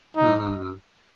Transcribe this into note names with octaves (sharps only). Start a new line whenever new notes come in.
D#4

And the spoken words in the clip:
うん。